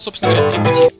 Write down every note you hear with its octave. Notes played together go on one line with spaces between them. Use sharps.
A2 E3 F#4
G2 D3
F2 G#2
C3 E3 B4